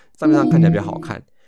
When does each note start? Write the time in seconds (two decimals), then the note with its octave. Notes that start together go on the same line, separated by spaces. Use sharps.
0.25 D#4
0.34 F4
0.42 B3
0.51 E3